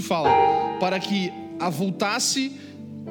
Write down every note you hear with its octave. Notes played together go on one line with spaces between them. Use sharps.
G#4 A#4 G5 A#5